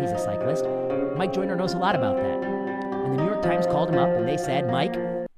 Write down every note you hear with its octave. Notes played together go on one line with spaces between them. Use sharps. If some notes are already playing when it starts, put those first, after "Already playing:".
Already playing: F3
D#4
C3
C4
C#3
C4
G3
F4
C4
G3
G3
G3
G4
D#4
F3
F4
F3
F3
F3
A#3
F3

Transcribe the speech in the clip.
He's a cyclist. Mike Joyner knows a lot about that. And the New York Times called him up and they said, "Mike,